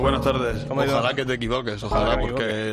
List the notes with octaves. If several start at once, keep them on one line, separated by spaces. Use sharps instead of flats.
C#2 A#2 C#3 F3
D3
E1 G#3 E4 G#4